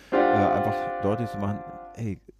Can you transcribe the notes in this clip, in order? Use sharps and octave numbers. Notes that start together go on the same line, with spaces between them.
C4 D4 F4 G4 D5 F#5